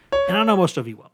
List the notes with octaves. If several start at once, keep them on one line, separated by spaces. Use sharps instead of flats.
C#5